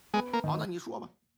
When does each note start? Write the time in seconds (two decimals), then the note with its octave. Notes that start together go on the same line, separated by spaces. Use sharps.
0.14 G#3 B3
0.33 A#3
0.44 D#3